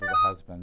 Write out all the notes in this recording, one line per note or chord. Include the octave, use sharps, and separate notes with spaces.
D5
F#5
D#6